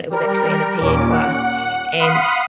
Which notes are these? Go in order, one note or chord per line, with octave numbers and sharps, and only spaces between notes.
G3 A#4
D#2 A#2 C#4 D6
F#5
F5 F#5 B5 C6 D#6